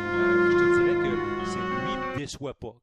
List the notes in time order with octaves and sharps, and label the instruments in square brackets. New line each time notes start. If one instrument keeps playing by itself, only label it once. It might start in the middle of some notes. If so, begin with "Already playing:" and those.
Already playing: [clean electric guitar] G#2 [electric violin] F4
[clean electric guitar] F#3
D#3
G#2
[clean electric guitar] G#2 [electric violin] F#4
[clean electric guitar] F#3
C4
C4